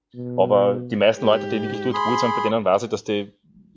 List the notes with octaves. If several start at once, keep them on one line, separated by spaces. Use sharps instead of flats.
B2
G#2 G4
G#4 B5 C6